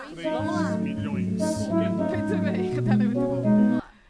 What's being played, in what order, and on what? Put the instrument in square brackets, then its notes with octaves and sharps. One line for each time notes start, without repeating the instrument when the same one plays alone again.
[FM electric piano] C#4 [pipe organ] D#4
[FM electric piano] G#2
F#3
A3
C#4
G#2
F#3
A3
[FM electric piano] C#4 [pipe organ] D#4
[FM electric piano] G#2
[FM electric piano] F#3 [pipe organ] E4
[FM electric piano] A3
[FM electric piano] C#4 [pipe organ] D#4
[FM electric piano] G#2
F#3
A3
F#4
B2
G#3
B3
[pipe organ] C#4 [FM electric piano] F#4
[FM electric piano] B2
[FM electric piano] G#3 [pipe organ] D#4
[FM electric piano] B3